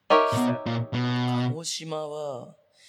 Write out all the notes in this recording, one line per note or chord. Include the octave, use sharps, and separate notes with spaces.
D#4 G4 A#4 C#5 E5
A#2
B2
A#2
B2